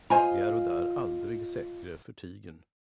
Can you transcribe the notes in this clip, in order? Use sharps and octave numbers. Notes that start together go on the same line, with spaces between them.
F4 C5 D#5 G#5 A#5